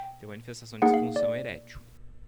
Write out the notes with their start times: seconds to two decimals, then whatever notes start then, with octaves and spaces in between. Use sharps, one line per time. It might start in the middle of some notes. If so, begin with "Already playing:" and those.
Already playing: G5
0.82 A#3 D#4 G#4 F#5
0.94 F5
1.16 D5